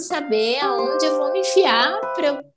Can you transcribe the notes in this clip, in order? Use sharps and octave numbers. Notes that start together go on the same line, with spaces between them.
F5
G4
C5
E5
B4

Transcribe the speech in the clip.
saber aonde eu vou me enfiar para